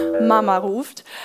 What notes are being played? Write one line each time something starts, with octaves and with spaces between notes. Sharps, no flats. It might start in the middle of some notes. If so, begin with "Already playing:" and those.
Already playing: E4 B4 D5
B4 D5
C5